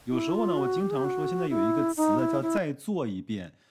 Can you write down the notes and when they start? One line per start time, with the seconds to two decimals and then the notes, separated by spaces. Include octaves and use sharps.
0.11 E4
0.34 F4
0.58 F#4
0.80 G4
0.90 G#4
0.97 G4
1.05 F#4
1.50 E4
1.97 D#4
2.19 E4
2.42 E4